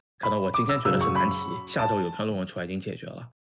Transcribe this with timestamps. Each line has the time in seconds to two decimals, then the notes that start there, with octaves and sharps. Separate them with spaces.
0.23 B5
0.54 D6
0.69 E6
0.85 F#2 C#3 F#3 E6
1.01 C#6
1.16 B5
1.79 A5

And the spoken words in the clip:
可能我今天觉得是难题，下周有篇论文出来已经解决了。